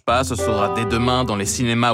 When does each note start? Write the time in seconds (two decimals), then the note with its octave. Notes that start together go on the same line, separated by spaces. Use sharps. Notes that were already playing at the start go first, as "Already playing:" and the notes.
0.10 F2 C4
0.38 D4 G4
0.58 A1 B3
0.88 D#2
1.44 E2 G#2 A#3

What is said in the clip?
pas. Ce sera dès demain dans les cinémas